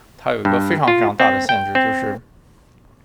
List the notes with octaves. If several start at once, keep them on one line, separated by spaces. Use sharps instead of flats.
G2
F4
C4
G5
C4